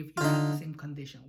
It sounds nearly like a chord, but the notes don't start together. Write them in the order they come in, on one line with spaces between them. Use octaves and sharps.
F4 D3 D#4